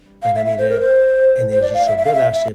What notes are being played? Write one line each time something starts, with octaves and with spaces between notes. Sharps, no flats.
F5
E5
E5
C5
A#4
C5
C5
D5
F5
E5
E5
F5
E5
E5